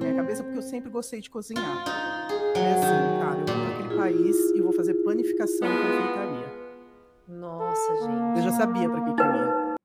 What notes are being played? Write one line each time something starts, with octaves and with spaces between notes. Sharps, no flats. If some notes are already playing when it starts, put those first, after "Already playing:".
C4
F4
D#4
G#4
F#3
D#3
A#2
E4 F4 G#4
F3 G#3 B3
A4
A#3
D#4 B4